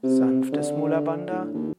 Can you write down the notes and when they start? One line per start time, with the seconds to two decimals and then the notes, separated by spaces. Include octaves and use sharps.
0.03 C3
0.52 D3
1.30 A2
1.54 D#2